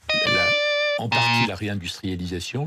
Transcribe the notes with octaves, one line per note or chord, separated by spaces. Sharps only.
D#5
D5
A#2